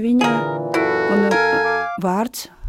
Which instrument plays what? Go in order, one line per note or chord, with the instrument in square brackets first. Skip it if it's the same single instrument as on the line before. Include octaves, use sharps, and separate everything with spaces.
[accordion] A#2 E3 [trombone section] D3 [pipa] G#4 A#4
[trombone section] F#2 A4 [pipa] E4 [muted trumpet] F#4
[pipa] A#4 [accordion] F5 [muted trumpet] G#5
[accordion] F5 D6